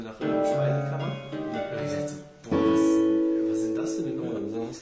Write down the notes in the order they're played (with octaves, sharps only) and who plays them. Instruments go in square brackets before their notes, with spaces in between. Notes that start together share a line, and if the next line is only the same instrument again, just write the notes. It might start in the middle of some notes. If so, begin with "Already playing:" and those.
[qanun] D#3 G3 A3 C4
C#3 F#4
C#5 F5 G#5 C6
D#3 G#3 G4
F#4 D5 F5 F#5
D3 F#3
[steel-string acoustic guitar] C#4 E4 A4 B4